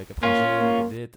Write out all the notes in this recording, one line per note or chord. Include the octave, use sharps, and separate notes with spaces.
A#3 C#4 F4
A#3